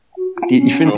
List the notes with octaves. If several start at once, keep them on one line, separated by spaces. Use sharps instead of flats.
F#4
F4
C#4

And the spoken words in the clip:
Die, ich finde Ja.